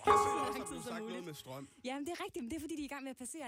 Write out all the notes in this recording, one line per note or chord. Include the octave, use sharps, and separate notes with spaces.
G#4 C#6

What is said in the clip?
jeg føler også, der blev tid som sagt muligt. noget med strøm. Jamen, det er rigtigt, men det er fordi, de er i gang med at passere